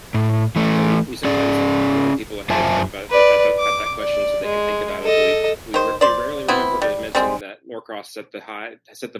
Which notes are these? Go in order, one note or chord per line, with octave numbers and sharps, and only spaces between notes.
A2
E3 A3
C#4 G#4 D5
F#2 F4 C5 E5 G#5 A5
B4 D5
D6
D5
G#3
A4 D#5
D#3 C5
C5 D5
B3 C4 E4
G3
G3 G#3 C4